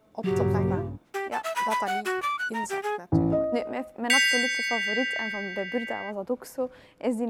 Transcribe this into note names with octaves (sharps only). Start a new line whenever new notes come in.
A#1 G2 C#3 F#3 G4
G4
A5
E5
B5
B5
F#5
F#4
D6
F#6
A#5
G4
G#4
A1
D#5
G6 B6 C#7 F7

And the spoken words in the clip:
op te Op te vangen. Ja. Dat dat niet inzakt natuurlijk. Nu, mijn, mijn absolute favoriet, en van bij Burda was dat ook zo, is die